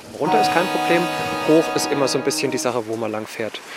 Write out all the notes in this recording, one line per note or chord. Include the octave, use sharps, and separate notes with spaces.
D#3 B3 C#4 D#4 F#5 A#5